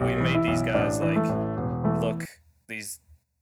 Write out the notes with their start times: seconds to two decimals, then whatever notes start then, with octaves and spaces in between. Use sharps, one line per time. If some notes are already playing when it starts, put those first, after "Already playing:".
Already playing: B1 G4
0.20 E3
0.34 E4
0.47 B1
0.74 A1 D4
1.02 E3
1.16 A3
1.29 A1
1.57 E1
1.84 E3 A3